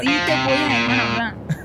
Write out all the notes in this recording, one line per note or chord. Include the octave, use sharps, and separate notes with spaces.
F3
C3
C3
A#2
A#2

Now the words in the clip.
Sí, te voy a dejar hablar.